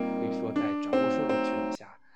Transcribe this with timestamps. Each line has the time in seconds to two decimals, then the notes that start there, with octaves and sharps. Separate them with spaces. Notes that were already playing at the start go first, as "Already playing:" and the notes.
Already playing: A#2 G3 A#3 C4 D#4
0.56 D4
0.92 F#3 A3 C4 D#4
1.29 C4